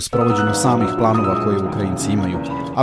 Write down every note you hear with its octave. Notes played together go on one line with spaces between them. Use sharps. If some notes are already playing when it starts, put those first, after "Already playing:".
B3 E6
D#6
G#2 E6
F#6
G#1
F#3
A#1 E6
A#2
A#1 D#6
E6
G#3 D#6
F#3
D#2
E1
C#3
A#3
E2
B5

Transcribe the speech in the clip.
sprovođenju samih planova koje Ukrajinci imaju, a